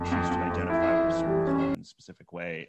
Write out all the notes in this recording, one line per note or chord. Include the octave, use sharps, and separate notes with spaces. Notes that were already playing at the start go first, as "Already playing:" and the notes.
Already playing: F2
F2
F2
F2
E4
E4
E3
G3
C#4